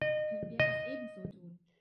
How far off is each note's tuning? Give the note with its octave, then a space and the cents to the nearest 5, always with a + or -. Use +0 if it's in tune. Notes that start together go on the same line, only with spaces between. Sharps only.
D#5 -30
D#5 -5